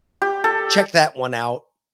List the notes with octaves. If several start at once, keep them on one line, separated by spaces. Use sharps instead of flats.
G4
A4